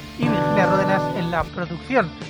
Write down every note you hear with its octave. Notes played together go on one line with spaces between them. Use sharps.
B2 D3 E3 D4 G4 G#6